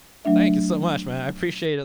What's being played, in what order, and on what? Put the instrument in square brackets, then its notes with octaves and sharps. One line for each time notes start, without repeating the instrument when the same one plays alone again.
[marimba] F#3 A3 D4 E5